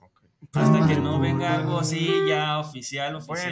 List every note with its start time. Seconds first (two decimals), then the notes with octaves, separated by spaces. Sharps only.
0.58 F#3 A3 D#4 G4
0.84 F#2 D#4
1.49 D#3
2.08 G4